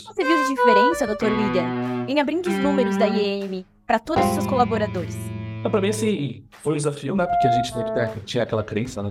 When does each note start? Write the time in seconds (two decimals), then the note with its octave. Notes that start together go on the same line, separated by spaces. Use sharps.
0.22 C5
0.57 B4
0.91 D5
1.22 B2
2.47 G3
4.16 F2 A2 F3 G3 G#3 C4 F5
7.26 F5
7.71 A3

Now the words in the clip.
que você viu de diferença, doutor William, em abrindo os números da IEM para todos os seus colaboradores? Para mim, assim, foi um desafio, né? Porque a gente tinha aquela crença, né?